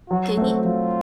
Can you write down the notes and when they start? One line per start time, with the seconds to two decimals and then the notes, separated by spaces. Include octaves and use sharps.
0.10 F#3 F#4
0.37 A3 C4
0.65 F#3 F4